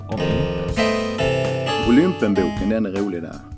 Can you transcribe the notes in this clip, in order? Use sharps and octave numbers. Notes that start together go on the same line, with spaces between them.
F2 D#3
A3 B3 C5 D#5 E5 G5
C3 E3 A4
D4 G#4 A4 C#5
G#3